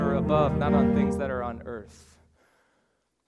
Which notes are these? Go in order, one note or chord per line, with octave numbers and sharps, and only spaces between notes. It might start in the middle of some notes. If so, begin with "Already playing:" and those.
Already playing: F1 D#2 F3 A3
D#3 G3
G3 A#3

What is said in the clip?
are above, not on things that are on earth.